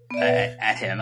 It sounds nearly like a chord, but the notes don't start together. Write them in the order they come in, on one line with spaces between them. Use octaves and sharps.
B3 D5 E5 B4